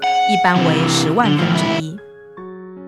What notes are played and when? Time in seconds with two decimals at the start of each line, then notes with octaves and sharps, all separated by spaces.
0.04 F#5
0.56 C3 E3
1.25 D3
1.39 A2 F3
1.54 C#2 E4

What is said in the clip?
一般为十万分之一。